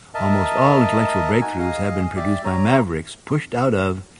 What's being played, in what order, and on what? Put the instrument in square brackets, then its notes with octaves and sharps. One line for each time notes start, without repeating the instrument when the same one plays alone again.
[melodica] A#4 D#5 E5 A5
D#4 F#4 G#5
G#4 D#5 F5
G4 D5 E5
C#5 A#5